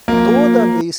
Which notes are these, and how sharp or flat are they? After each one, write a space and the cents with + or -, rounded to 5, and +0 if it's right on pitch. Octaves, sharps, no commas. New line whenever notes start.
F3 +40 A#3 +0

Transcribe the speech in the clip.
toda vez